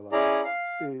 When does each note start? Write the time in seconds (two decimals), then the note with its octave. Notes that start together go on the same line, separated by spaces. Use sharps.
0.12 C#4 E4 G#4 D5 A#5
0.44 F5